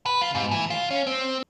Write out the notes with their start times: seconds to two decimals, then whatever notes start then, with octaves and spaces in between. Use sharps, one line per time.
0.06 B4
0.21 F4
0.35 G#2
0.51 E3
0.70 F4
0.91 C#4
1.07 C4